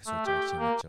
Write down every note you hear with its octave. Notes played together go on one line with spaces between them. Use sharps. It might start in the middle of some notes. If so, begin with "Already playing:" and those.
A3
G4
A#3